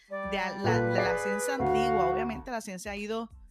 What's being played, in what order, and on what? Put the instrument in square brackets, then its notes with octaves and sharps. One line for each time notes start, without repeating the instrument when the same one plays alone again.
[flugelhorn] G3 [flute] D5
[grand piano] A#2 A4 [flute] B4
[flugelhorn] G#4 [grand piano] D5 C7
[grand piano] D2 [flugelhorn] F#4 [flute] F5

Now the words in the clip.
de la, de la ciencia antigua. Obviamente la ciencia ha ido